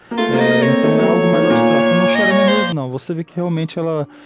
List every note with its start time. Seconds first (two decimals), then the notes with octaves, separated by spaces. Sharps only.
0.11 A#3
0.18 A3 F4
0.34 A#3
0.40 D#5
0.51 A#3
0.62 C#5
0.68 C4
0.83 A3
0.99 F#3
1.33 D#3
1.50 A#2
2.15 D#5
2.31 C#5
2.48 C5